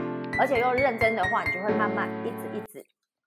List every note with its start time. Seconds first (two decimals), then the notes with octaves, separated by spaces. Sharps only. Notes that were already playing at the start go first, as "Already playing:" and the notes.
Already playing: C3 F3 A3 D4 F4
0.33 B6
0.55 C7
0.78 C#7
1.01 C7
1.23 A#6
1.46 C7
1.68 A2 F#3 A3 C#4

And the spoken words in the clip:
而且又认真的话，你就会慢慢一直一直